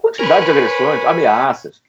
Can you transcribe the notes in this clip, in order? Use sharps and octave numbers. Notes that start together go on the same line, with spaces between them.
A#4 B4 C#5 G#5 B5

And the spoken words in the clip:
quantidade de agressões, ameaças,